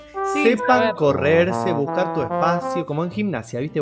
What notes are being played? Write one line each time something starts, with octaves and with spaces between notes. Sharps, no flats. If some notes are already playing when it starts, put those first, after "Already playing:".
G4
B4
F#2
A#2
E3
F3
C4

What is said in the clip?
Sí, Sepan saber. correrse, buscar tu espacio, como en gimnasia, ¿viste?